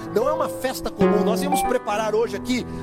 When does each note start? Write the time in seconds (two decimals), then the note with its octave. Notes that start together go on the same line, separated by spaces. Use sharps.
0.21 C5
1.01 F#3 F4 F#4 G#4
1.52 G5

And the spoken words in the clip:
não é uma festa comum. Nós íamos preparar hoje aqui